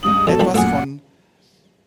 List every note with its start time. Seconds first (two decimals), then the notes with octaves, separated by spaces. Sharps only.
0.03 C#2 G2 D#6 F#7
0.27 F2 B2 F#3 A4
0.40 A#1 G3 B5
0.54 F#2 A#2 A3 G#4 F#5